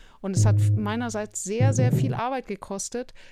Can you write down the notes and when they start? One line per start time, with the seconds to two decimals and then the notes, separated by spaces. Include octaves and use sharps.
0.37 G#2
1.60 G#2
1.64 A2
1.79 A#2
1.93 B2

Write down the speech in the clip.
Und es hat meinerseits sehr, sehr viel Arbeit gekostet,